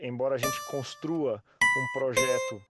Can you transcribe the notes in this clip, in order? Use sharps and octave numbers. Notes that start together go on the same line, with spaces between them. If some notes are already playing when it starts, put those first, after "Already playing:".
D5
B5
C5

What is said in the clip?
embora a gente construa um projeto